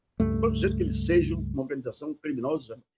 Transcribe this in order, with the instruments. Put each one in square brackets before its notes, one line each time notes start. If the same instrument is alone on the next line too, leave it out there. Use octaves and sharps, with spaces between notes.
[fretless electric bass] C#2 G2 A3